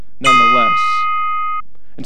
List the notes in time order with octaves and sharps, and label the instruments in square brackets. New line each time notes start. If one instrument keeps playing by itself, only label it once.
[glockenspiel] D#6 C7 D#7 F#7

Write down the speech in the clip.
nonetheless. And